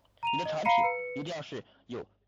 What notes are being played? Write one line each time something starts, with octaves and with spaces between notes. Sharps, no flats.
A#5 D#7 F7
D#5
F5 A#5 B5 C7 C#7 D#7
B4 C#7